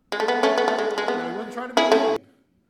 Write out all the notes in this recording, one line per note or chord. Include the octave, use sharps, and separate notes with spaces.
G#3
A3
B3
A3 C#4
B3
A3
G#3
G#3
B3
E4 G#4
A3 C#4